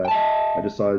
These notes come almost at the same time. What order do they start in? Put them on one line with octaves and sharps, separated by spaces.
G5 A5 E5 D#5